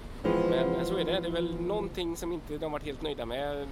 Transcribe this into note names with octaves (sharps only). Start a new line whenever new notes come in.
E3 F3 G#3 B3 C4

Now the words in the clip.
Men eh, så är det. Det är väl någonting som inte de varit helt nöjda med.